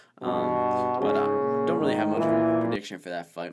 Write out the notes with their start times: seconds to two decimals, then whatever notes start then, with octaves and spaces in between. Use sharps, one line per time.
0.22 G2 B2
0.99 G#2 C#3
1.39 A#2
1.78 G#2 D#3
2.17 A#2 E3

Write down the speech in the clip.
Um, but I don't really have much of a prediction for that fight.